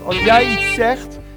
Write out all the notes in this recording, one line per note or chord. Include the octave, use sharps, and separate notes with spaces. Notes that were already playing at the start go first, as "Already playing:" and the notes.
F#3
A#4
A#3
A3
G4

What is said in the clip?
Als jij iets zegt,